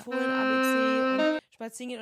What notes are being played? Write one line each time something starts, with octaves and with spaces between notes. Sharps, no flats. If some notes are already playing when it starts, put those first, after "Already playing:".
C4
D#4